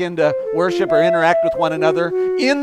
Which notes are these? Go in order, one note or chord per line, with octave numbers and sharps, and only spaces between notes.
C5
A4
F4
E5
E5
C5
F#4
F#4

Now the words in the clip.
into worship or interact with one another in